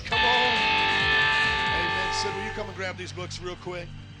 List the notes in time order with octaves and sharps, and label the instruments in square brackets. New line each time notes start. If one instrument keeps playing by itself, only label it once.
[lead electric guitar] G4 A4